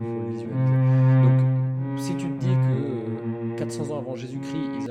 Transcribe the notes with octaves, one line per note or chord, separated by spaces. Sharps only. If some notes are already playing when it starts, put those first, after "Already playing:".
Already playing: A#2
C3
C#3
C3
A#2
C#3